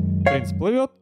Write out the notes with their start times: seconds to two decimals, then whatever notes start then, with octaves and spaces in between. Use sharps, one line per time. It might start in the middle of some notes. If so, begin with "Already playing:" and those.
Already playing: F#2 D#3 G#3
0.26 C#5 F5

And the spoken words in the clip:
Принц плывет